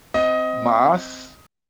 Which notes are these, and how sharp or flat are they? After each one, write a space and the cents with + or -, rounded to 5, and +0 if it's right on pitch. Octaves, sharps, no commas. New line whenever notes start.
C4 -10 D#5 +15